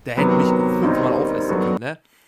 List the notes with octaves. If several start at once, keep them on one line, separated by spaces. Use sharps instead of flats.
C3 D#3 F#3 B3
D#2 D#3 G3 C4 D#4
G2 F#3 B3 F#4 A4